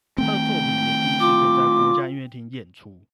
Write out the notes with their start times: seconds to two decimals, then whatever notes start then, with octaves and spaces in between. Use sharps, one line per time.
0.18 D#3 A3 C4 G5
1.20 F4 D6